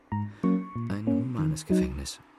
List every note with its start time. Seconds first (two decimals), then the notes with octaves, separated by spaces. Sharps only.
0.12 G#2 A#5
0.44 F#3 A#3 C#4 C#6
0.76 A#2
1.07 A#3 C#4
1.39 D#3
1.70 F#3 D#4